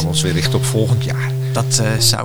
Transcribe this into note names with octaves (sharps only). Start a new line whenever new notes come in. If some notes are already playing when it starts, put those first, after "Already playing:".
Already playing: D#3
C3
A#2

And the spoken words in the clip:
we ons weer richten op volgend jaar. Dat eh, zou